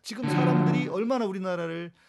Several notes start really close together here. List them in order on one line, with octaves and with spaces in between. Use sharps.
D3 F#3 F3